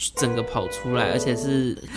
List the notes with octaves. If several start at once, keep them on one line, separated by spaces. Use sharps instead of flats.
G2 A#2 A#4 B4 F#5 C6
B2 A3 G#4 C#5 D5